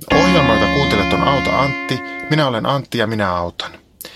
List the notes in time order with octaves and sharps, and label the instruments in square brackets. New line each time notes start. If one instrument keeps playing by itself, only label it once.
[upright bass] D2 F3 [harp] C#4 [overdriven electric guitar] F4